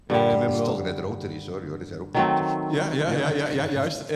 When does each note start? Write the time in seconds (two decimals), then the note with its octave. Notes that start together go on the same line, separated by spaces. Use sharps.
0.10 G2 D3 G3
2.14 D#3 F#3 A3 C4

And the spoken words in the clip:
we hebben het is wel... toch net Rotary, sorry hoor, dat zijn ook chapters. Ja, ja, ja, ja, ja juist.